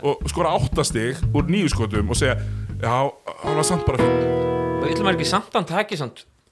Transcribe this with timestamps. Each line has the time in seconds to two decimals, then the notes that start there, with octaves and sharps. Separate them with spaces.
0.21 D2
0.72 E3
0.90 E3
1.22 A2
1.39 F3
1.73 G2
1.94 E2
2.16 G#1
2.69 G1
3.44 F4 G#4
3.99 E2 B2 A#3 B3 E4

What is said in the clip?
og skora áttastig úr nýju skotum og segja já, hann var samt bara fín maður vill maður ekki samt að hann taki samt